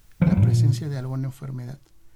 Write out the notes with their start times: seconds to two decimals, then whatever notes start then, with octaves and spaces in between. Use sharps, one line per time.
0.22 F3
0.27 E3
0.32 F#3
0.37 G2
0.42 A#2